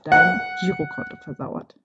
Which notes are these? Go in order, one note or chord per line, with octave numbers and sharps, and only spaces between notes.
F#5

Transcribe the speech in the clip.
deinem Girokonto versauert.